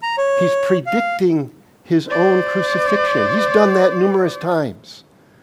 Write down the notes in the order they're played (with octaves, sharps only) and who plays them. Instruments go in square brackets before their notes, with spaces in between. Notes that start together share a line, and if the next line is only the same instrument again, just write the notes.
[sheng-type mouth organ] A#5
C#5
F5
[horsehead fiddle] C5 D5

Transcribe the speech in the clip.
he's predicting his own crucifixion. He's done that numerous times.